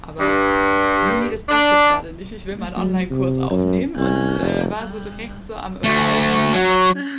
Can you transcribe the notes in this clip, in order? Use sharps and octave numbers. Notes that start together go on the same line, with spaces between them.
G2
D4
F#3
C3
F#2
C2
F1
D2 A3
F#3